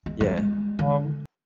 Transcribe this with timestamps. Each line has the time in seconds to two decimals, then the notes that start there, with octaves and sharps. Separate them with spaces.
0.06 G#3
0.21 G3
0.37 G#3
0.79 D3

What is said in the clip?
Yeah. Um,